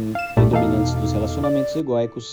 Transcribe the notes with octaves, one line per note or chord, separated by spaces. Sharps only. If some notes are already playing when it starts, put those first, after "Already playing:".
F5 E7
B1 G2 A#2 G3 A3
E2 B2 D#4 A4 F5
D5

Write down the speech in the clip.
predominantes dos relacionamentos egóicos